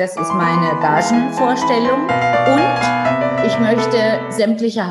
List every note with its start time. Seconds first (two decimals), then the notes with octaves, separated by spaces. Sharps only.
0.17 E3 D6
0.30 C6
0.41 B3 D6
0.53 C6
0.65 E3 B5
0.81 A5
0.90 G#3
0.97 F5
1.13 E3 G#5
1.37 C4 A5
1.61 E3 B5
1.85 C4 C6
2.09 B2 F5
2.21 F5
2.33 B2 D5
2.46 F5
2.57 B2 G#5
2.76 G#5
2.81 B3 F5
3.05 C3 E5
3.21 D5
3.29 C3
3.38 E5
3.53 C3
3.77 B3 A4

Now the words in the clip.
das ist meine Gagenvorstellung und ich möchte sämtliche